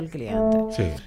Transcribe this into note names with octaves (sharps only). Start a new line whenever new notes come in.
A3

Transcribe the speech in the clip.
al cliente. Sí.